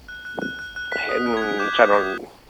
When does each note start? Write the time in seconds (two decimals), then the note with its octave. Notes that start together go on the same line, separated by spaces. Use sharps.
0.08 F#6
0.25 F#6
0.42 F#6
0.59 F#6
0.76 F#6
0.92 F#6 B6
1.09 D#6
1.26 F#6
1.37 G#6
1.42 F#6
1.59 D6 G6
1.76 D6
1.93 D6